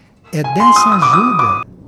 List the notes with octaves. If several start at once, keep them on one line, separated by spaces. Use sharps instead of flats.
G#5
C6
D#6
D#6
D6
D#6
D6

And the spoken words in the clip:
é dessa ajuda